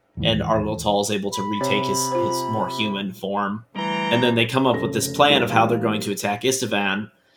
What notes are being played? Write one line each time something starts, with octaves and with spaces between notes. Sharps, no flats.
D1 D#2 G#2 E3
B5
C3 C#5
F4 C5
D2 E3 G3 A#5
F1 C#3 A4 A#6
F1 C2 D#4 G4 A#4
G#2 E3 A#3 G4 F5 E7